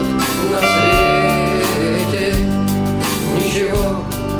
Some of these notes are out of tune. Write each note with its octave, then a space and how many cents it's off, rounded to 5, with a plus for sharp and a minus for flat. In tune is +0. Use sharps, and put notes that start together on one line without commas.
D5 +0 F5 -20